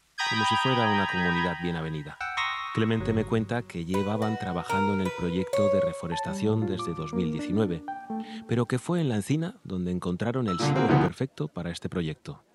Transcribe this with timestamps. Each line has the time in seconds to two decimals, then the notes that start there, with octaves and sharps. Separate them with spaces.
0.18 G5 A#5 B5 D#6 G6 G#6
2.21 F#5 G5 E6
2.37 A#5 C6 C#6 D#6 E6 A#6
3.00 G1 F#3
3.94 B4
4.22 F#4
4.69 A#4
5.05 B4
5.53 C#5
6.12 A5
6.29 G3
6.50 A2
6.62 F4
6.79 D6
7.13 A#3
7.39 D4
7.88 G5
8.10 A3
10.48 E6
10.59 A#2 D3
10.75 A#3 C4 F#4 G#4 A#4
10.89 D2 A2 C3 D#3 F3 B3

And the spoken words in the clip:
como si fuera una comunidad bien avenida. Clemente me cuenta que llevaban trabajando en el proyecto de reforestación desde 2019 pero que fue en la encina donde encontraron el símbolo perfecto para este proyecto.